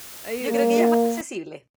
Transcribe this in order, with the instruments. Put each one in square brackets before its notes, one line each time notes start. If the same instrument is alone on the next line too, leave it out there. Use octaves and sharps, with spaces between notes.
[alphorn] A#3